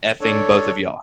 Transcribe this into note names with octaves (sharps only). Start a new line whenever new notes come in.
D4 A4 C#5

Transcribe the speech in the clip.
effing both of y'all.